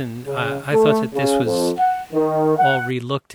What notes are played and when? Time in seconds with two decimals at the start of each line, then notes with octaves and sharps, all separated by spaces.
0.25 C#3
0.72 A3
1.13 C#3
1.43 F2
1.77 F#5
2.13 D#3
2.57 F#5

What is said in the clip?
And uh, I thought that this was all relooked